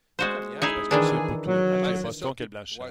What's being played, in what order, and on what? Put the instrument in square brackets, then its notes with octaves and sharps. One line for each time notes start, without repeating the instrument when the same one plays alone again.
[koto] G#3 F#4 C5
D#4 E4 G#4
[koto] D#3 E3 D4 [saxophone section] G#4
[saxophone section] F#3